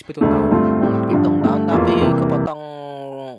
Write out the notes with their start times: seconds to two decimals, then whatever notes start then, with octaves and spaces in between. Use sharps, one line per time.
0.21 E1 D2 D3 A3
0.51 G2 D3 A3 C4 F4
0.81 A2 G3 C4
1.11 G2 D3 F3
1.41 G2 D3 A3
1.71 F1 E2 E3 A#3 F4
2.01 C2 C3 E3 A#3